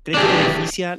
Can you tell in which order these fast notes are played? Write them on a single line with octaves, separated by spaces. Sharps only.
D4 G#4 G4 E3